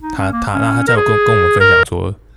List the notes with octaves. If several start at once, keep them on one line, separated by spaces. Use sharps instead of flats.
D#4
C#4
A#3
C#4
A#4
G#4
A#4